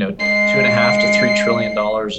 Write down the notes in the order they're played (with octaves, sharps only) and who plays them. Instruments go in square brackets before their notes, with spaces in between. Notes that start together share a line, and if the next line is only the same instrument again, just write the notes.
[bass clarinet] G#3 [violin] C7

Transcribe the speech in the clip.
know, two and a half to three trillion dollars